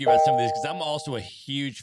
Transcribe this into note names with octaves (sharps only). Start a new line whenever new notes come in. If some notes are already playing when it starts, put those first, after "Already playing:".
A#4 D#5 G5